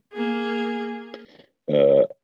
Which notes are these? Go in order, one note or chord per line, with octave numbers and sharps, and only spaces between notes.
A#3 G#4